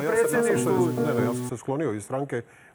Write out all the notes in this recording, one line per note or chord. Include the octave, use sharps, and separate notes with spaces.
A#4
A#3
B2
B2
A#3
B2